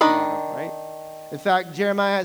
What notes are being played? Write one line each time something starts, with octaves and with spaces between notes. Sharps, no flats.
D#3 D4 D#5 B5